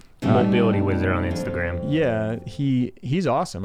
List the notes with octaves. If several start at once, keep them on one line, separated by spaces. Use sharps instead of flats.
B2 D#3 G3 A3
F2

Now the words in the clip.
Uh, Mobility Wizard on Instagram. Yeah, he he's awesome.